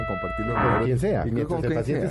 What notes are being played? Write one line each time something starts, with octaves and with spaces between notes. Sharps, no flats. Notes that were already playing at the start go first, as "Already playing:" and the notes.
Already playing: E5
D#2 C#3 F#3 A3 D4